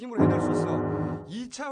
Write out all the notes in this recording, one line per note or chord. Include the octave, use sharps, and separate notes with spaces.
E2 G#2 D#3 F#3 D4